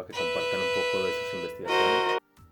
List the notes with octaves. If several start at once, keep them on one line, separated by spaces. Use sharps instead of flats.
B4 E5
F#4 A#4 C5 D#5